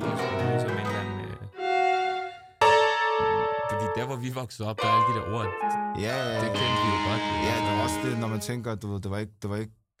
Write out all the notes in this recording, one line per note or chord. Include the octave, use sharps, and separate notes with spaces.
C3 D#3 E3 G#3 C#4
E2 A2 C3 F#4 A#4 E5
B2 D#3
F#2 E3 F#3 G6 B6
B3 A5 A#5
F#4 F5
A4 C#5 D5 A5 A#5
F4 B4 C5 D5
A4
G#3 G#5
D#5 E5 F#5
D5 B5
G#3 D#4 C6